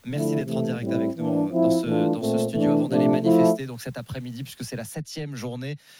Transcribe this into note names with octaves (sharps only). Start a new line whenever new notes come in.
D3 F3 A3 E4
C3 E3 A3
A2 G3 C4 E4
E3 A#3 D4
F3 C4 E4
E3 A3 D4 F4
A#2 A3 C4
E3 A3 D4
C3 F3 A3 D4
F3 A3 E4